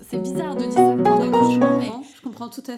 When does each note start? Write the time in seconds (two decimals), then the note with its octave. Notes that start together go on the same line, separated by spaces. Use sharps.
0.13 F#3
0.35 F#3
0.56 B3
0.76 B2 F#4 F#5
0.98 F#3
1.05 G#4 G#5
1.19 B3
1.32 A#4 A#5
1.40 B2
1.61 B3 C#4 C#5